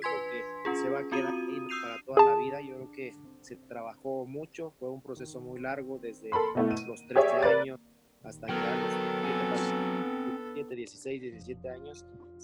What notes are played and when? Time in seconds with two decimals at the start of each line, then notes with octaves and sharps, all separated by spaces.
0.02 B4 G#5 C6 G#6 B6
0.65 C#4 F4 G#4
1.12 C4 F4 F#4 D#6 D#7
1.69 D#6 E6 G6 C7 D#7 F7
2.17 G#4 A5
6.32 A4 A#4 B5 C6
6.55 B2 A3 E4
6.71 D#7
7.15 G4 G#4 C#5 D5 E5
7.43 A#4 B4 D5 A6
8.49 F#3 B3 A4 A#4 G5
9.24 C4 F#5 G#5